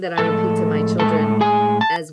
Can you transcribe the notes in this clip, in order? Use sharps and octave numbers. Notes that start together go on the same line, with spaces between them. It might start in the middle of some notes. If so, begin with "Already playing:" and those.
A2 F3 G#3 A4 A5
A2 F3 G#3 A4 A5
G#4 G#5
A5